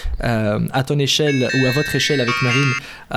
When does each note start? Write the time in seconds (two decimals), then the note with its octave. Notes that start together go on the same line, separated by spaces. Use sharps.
1.27 G#6 C#7 E7
1.49 G6 A6 A#6 E7
1.99 B6 C#7
2.27 C#6 D#6 F6 C#7 D7 E7
2.49 C7 C#7 E7 F7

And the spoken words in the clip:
à ton échelle ou à votre échelle avec Marine,